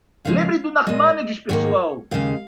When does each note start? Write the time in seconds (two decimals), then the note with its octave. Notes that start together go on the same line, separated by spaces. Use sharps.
0.25 D#2 C#3 F3 G#3 F5
0.87 A#2 G#3 D#5
1.49 G#2 D#3 A#3 C#5
2.11 D#2 C#3 G#3 F5